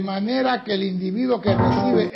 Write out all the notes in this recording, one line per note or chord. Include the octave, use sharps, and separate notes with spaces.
A#1
E1
G3
F3